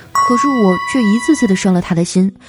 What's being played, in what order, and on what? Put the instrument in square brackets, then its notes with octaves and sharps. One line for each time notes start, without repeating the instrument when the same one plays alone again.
[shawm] B5 [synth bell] C#6